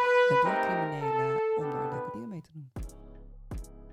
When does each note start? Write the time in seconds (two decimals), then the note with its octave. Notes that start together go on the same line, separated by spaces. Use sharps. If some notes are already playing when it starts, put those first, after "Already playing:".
Already playing: B4
0.44 A3 C4 D#4 G4 A#4
1.01 A4
1.60 B3 D4 G4 A4
1.90 B4